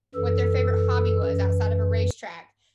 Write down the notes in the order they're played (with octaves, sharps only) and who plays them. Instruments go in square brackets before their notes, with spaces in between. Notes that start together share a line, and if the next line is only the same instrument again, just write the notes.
[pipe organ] F#2 E3 A4
A4
F#2 E3